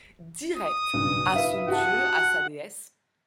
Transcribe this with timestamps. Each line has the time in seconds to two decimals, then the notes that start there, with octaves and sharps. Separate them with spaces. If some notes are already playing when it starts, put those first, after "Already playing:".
0.57 D#6
0.93 B1 G2 C#3
1.34 B4 E5 F5
1.68 F#4 G4 F#5 A5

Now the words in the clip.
directe à son Dieu, à sa déesse.